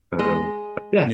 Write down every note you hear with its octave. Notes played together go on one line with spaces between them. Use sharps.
G#3 D#5